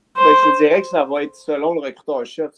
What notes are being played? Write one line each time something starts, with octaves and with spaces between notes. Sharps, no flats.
C5